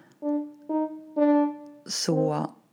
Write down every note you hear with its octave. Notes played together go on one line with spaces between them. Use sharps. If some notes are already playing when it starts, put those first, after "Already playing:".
D4
D#4
D4
C4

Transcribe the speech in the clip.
Så